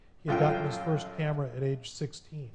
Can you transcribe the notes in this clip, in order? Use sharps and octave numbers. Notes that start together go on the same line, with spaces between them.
A#1 F#2 F4 A4 G5